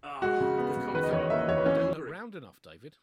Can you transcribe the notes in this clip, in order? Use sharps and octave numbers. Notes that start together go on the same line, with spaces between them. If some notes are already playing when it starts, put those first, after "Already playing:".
G#3 F#4
C#3
B3
C#3
D#3 B4
D#5
E2 C#5
D#5
A#3 E5
D#5
E2 C#5
B4
E3 C#4